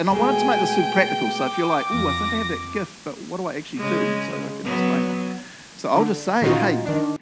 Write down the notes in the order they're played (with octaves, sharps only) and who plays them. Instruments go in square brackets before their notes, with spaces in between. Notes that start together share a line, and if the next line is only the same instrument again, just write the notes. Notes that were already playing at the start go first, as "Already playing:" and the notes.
[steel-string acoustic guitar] B2 G#3 A3 [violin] G5 [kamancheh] G#5
[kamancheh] D6
[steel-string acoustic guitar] F2 [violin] A#6
[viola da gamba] C#3 G#3
F#3 B3
[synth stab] D3
A#2 D#3 C#4 D#4 F4 F#4
D#3 D4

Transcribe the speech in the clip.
and I wanted to make this super practical. So if you're like, oh, I think I have that gift, but what do I actually do? So I can explain it. So I'll just say, hey,